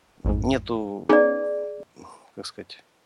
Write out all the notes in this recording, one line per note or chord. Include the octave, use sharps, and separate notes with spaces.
A1 F2 G#2
B3 C#4 D#4 G#4 D5